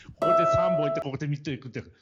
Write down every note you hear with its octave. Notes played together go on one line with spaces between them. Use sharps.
E5